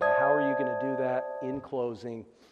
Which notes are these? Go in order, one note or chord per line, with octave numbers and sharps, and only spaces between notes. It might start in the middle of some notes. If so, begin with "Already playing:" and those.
C5 D5 E5 A5 D#6 G#6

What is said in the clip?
Now, how are you going to do that? In closing,